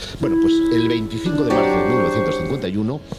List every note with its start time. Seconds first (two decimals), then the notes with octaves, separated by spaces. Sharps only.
0.22 E4
1.26 D4
1.50 F#3 G4 C5 D5 C#6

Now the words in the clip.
Bueno, pues el 25 de marzo de 1951,